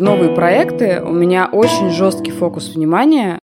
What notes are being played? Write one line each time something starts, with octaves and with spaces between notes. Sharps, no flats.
D2 E3 B3
G2 A#2 E4 B5